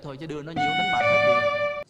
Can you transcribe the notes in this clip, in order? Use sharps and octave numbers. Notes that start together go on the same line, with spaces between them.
F#5
D5